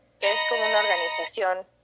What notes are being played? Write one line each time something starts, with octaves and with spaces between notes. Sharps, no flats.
D#5 A#5 B5 A#6 C#7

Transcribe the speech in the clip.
que es como una organización